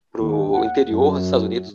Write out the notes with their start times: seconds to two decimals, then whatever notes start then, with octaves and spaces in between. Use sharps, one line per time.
0.20 D#2
0.53 F#5
0.89 F#2